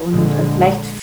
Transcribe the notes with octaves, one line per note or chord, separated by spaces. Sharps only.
A#1 D3 G#3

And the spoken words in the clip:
Und äh, vielleicht